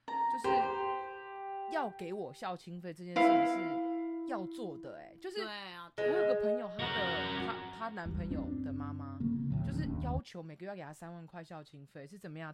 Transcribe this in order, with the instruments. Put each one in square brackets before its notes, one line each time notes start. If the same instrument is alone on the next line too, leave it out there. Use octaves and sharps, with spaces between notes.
[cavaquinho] A#5
[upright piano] G4 [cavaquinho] C5
[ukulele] E4 F5
[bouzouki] G#3
[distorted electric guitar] F#4 A#4
[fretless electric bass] G#1 E2 G2
G2 C4 D4
C#3 A#3
D2 A2 F3
D2 C#4 D4
F#1 D#2